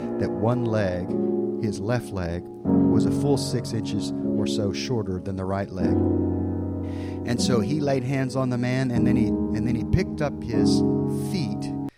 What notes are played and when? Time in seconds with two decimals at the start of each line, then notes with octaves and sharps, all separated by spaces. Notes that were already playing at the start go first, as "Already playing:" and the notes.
Already playing: A#1 A#2 F3 B3
1.08 A#2 G#3 C#4 F#4
2.65 G#1 F#2 C#3 F#3 A#3
4.22 A#2 G#3 C#4
5.80 F#1 F#2 F3 B3 D#4
7.38 G#2 F#3 B3
8.95 F1 D#2 D#3 G#3 D#4
10.53 F#2 C#3 G#3 D#4 F#4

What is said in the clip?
that one leg, his left leg, was a full six inches or so shorter than the right leg. And so he laid hands on the man, and then he and then he picked up his feet